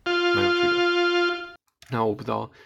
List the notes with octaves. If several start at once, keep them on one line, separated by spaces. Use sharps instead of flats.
F4